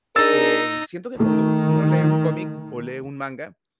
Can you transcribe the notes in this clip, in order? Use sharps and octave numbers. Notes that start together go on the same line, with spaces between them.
D4 D#4 G#4 A#4 E6 A6
D#3 A3